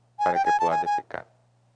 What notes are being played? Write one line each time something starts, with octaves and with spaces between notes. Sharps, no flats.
G#5
G5
G#5
A5
G#5
G#5